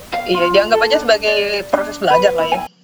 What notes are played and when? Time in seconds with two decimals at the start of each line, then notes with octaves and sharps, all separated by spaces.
0.13 F5
0.34 F4
0.74 A4
0.93 D4
1.27 D5
1.73 D4
2.10 B4
2.39 E4
2.52 G#5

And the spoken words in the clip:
iya dianggap aja sebagai proses belajar lah ya.